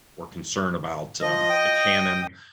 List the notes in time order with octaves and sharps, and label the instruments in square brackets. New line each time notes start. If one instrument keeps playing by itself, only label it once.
[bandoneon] F3 [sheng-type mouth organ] D#5
[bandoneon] G5 D#6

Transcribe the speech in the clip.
or concern about um, the canon,